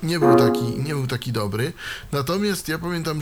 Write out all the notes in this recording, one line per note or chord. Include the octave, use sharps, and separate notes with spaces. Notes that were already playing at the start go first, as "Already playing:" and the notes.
B3 C#4 F4 G#4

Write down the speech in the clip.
nie, był taki, nie był taki dobry. Natomiast ja pamiętam,